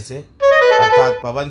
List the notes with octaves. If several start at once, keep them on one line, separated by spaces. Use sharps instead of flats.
C#5
D#5
B4
A4
A4
B4